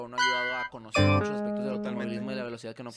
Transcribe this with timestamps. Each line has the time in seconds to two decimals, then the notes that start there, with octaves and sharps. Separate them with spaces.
0.18 B5 F#6 G6 C7
0.94 G2 D3 C4 D5 D6 D#7
1.21 G#3